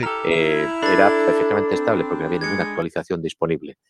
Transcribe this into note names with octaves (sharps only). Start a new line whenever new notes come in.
E4 G4 A4 A#5 F6
E4 F7
D4 A4 B5 A6
C4
G#3 G#6 C#7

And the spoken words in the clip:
eh, era perfectamente estable porque no había ninguna actualización disponible.